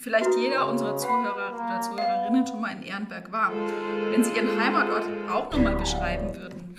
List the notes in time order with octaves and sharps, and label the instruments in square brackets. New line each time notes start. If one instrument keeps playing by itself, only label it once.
[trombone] D#4 [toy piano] E4 F#4 B4
[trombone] C#3 [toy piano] B4 C6
[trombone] B4 [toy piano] F5 F#5 B5
[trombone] A#3
[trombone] B3 [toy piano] D#5 [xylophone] F5
[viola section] D#3 G#3 F4 A4 C5
[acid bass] D1 [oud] G3 B3 E4